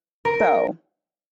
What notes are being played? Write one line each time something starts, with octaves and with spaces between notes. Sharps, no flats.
A#4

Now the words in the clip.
So